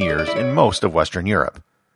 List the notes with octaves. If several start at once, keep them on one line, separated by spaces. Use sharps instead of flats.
D5
G#4
D5
E4
C#5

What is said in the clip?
years in most of Western Europe.